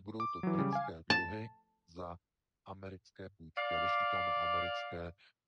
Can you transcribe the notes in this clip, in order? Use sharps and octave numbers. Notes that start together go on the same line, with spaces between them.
D6
E3 F#3
C#3 G3
F5 G#5
A5
D5 F5